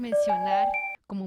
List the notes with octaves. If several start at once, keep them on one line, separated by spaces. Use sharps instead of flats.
D5
G#5
G5
D7